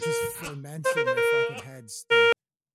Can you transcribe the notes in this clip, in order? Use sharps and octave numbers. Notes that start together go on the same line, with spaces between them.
A#4
C5
A#4
C5
A#4
A#4